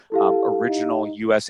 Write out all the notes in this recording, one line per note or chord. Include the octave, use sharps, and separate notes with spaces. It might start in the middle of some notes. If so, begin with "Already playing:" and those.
E4 G4 A4 F5
D#4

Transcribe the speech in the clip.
um, original U.S.